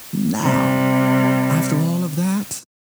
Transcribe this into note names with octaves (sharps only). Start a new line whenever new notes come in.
C3 G3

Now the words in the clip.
Now, after all of that,